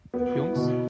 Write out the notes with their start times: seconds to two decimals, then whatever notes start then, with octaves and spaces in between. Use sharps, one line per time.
0.14 B3
0.35 E4
0.55 B2